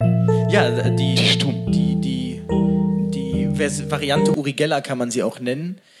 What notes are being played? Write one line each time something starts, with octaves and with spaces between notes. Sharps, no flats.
A#2 F3 E5
A4
A4
A#2 F3
E2 E3 G3
E2 E3 G3 A#4
E2 D3 G3
D3 G3 A#4